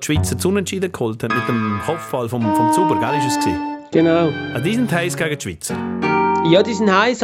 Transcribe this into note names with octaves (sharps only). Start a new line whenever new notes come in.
F#2
A2 D#6 G#6 D#7
D#4
D4 A5
F#2 C#3 E3 D4 G5
F#2 F#3 A#3
D#3 G4 A#4